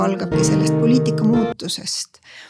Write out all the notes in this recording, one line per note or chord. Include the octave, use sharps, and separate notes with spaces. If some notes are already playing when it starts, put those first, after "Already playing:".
Already playing: F3 A#3 A#4
C3 D#3 A3 D#4 A#4
A#3 F4 A4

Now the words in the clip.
algabki sellest poliitika muutusest.